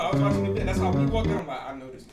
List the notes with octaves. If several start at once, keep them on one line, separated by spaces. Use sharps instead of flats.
C#3
G2
E1
F#2
C#3
F1
D#2